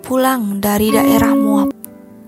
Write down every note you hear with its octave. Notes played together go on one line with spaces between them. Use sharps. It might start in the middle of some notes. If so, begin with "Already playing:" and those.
C#4 C#5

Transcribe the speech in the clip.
pulang dari daerah Moab.